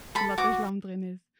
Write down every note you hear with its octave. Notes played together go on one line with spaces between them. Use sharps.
A4 B5
F#4 D6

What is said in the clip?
lauter Schlamm drin ist.